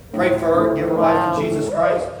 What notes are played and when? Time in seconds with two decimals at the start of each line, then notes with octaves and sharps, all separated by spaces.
0.14 A2
0.54 E3 A3
0.96 A2
1.37 E3 A3